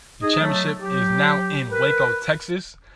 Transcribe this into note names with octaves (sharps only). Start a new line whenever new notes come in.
D#4 G#4 D#5
F#3 A3
F#3 G4
A#4 B4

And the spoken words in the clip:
The championship is now in Waco, Texas.